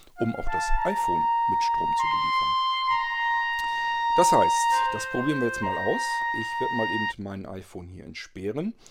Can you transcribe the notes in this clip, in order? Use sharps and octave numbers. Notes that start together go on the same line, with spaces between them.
F5
A5
A#5
C6
A#5
C5
A#5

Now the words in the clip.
um auch das iPhone mit Strom zu beliefern. Das heißt, das probieren wir jetzt mal aus. Ich werde mal eben mein iPhone hier entsperren